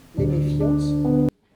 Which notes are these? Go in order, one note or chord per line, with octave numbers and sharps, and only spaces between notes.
D2 D3 D4
D4
D3 B3